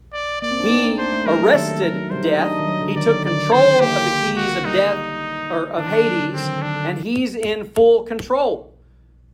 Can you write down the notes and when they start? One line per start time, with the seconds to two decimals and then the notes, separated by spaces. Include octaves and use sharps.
0.13 D5
0.42 A#3 D5
0.51 C4
0.60 D4
0.70 D#4
0.84 D4
0.98 A3 C5
1.12 A3
1.26 G3 A#4
1.40 F#3
1.54 D#3 A4
1.68 D#3
1.83 F#3 A#4
2.10 G3 C5
2.25 D#4
2.39 D4 D#5
2.59 D#3
2.67 F#3
2.81 D3
2.96 D#3 D5
3.24 D3 D5
3.31 D#3
3.38 D3
3.52 D#3 C5
3.66 D#3
3.80 A#3 G4
4.36 F#4
4.65 G3 D#4
5.78 D#3 D4
5.92 D#3
6.06 F#3
6.20 D3
6.34 D3 C4
6.45 D#3
6.54 D3
6.62 D#3 D4
6.75 D3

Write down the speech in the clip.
He arrested death. He took control of the keys of death or of Hades, and he's in full control.